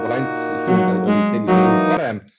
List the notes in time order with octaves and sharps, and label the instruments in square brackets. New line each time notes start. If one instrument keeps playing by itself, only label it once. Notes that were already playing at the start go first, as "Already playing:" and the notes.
Already playing: [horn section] A#2 A#3 D#4 F#4
[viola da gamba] F#3
G#3
[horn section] E3 A#3 D#4 [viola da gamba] F#3